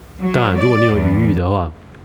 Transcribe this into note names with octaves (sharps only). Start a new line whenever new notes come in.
F#3
D5
E2